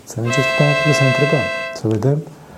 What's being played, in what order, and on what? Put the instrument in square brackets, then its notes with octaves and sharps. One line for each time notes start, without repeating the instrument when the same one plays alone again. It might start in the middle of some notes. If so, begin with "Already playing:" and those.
[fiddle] C5 E5